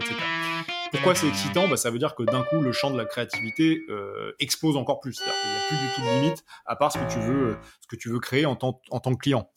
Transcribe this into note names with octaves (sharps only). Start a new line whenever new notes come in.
A#3
E3
F4
C#3
G2
D4
D5
C#7
G4 F#6
A#4 C#5
A1